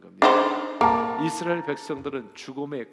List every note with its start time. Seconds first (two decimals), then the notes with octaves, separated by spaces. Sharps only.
0.22 D4 D#4 C5
0.81 A#3 A5 A#5